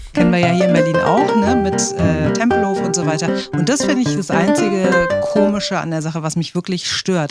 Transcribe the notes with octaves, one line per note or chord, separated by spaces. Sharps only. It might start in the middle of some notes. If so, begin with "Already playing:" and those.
A#3 D4
C3 F5
D5
A#3 D4
C5
F2 C5
A#4
C3 G3 A#3 G4
A#4
F2 G4
C3 G3 A#3
F2
C3 G3 A#3
F2 G4
C3 G3 A#3
D3
G3 C4
D3
G3 C4
D3
G3 C4
D4
D3 F4
G3 C4
C5
G2 D5
G3 D4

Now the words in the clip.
Kennen wir ja hier in Berlin auch, ne, mhm. mit äh, mhm. Tempelhof und so weiter. Und das finde ich das einzige Komische an der Sache, was mich wirklich stört.